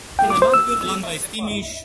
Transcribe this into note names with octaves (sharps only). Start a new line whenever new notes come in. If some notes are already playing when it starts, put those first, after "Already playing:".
G5
D6
C5
E6